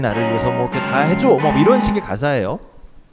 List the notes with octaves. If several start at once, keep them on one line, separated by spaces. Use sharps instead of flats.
F#3 C#4 D#4
C#2 F#3 C4 A#4 F5 A5
G#3 C4 A4 B4